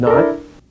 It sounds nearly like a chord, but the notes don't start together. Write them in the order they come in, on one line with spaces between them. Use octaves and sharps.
A4 A#4 D4 E4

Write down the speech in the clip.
not?